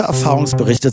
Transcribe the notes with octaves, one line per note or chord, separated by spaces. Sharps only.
C3
C3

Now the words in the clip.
Erfahrungsberichte